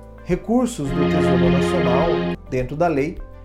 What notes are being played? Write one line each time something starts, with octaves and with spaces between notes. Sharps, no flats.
F2 F3 F4 G#4 D#5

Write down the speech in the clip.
recursos do Tesouro Nacional dentro da lei